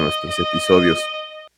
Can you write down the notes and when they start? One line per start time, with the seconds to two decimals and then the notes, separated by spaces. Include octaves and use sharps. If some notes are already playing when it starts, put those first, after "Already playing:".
Already playing: D#5
0.31 D#5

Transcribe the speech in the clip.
nuestros episodios.